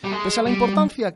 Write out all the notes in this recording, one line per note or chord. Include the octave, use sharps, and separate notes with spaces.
G3
G#3
G3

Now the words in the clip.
Pese a la importancia